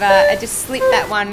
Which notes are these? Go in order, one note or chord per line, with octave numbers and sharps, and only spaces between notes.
D5
C5
B4